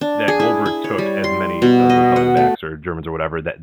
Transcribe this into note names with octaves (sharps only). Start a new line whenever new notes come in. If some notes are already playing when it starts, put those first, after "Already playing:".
D4
G#4
E4
E4
C#5
G3
C6
B2
D#5
F#5
A3